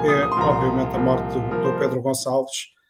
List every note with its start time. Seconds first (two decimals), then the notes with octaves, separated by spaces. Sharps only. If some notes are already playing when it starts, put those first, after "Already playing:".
Already playing: C2 A#2 F3 G#5
0.08 D#6
0.23 D#6
0.32 C6
0.37 C2 A#2 F3 A#5
0.50 C6
0.94 C2 A#2 F3
1.51 C2 A#2 F3 A#4
1.64 C5
1.77 A#4